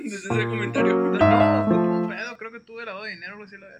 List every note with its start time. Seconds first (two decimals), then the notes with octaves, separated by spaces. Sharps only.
0.30 A#2
0.75 F#3 A#3 C#4
1.21 G#2 E5
1.31 F5
1.40 E5
1.67 F3 A3